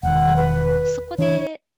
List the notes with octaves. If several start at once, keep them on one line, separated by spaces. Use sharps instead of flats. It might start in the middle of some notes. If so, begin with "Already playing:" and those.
E1 D#3 F#5
B4
E3 D4 C#5